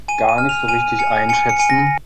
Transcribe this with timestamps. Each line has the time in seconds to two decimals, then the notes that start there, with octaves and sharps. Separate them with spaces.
0.08 G#5 D#7
0.29 D#7
0.38 F6
0.49 F7
0.68 G#5 D#7
0.99 G#5 C#7
1.29 G#5 C#7
1.49 C#7
1.59 G#5
1.70 A#6